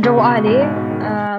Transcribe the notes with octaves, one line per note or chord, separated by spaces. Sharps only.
C#3
B2
G#2
G#2
B2
D#3
B2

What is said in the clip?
جوالي. آه